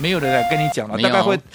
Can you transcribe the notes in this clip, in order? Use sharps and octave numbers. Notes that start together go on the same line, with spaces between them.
F5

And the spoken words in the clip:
没有人在跟你讲了，大概会